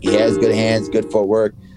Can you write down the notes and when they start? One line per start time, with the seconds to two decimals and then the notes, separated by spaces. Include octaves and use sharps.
0.06 D4 D#4 F4 G4 A#4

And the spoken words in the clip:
He has good hands, good footwork.